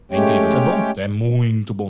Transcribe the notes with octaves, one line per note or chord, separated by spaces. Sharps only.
G#3 A3 C#4 G4 C#5 G5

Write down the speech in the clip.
É incrível. É bom? É muito bom.